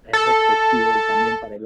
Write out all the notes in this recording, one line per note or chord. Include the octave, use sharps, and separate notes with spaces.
A4